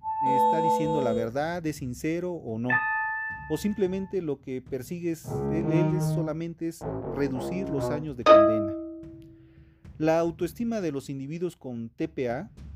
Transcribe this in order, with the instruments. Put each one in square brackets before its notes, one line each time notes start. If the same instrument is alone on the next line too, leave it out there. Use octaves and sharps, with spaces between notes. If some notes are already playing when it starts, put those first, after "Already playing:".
[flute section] A5
[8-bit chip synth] A3 B4
[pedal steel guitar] A5 D#6
[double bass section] C#2
D#3
[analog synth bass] A1
F#1
C#2
B2
[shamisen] E4 D#5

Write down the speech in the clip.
está diciendo la verdad, es sincero o no. O simplemente lo que persigue él, es solamente es reducir los años de condena. La autoestima de los individuos con TPA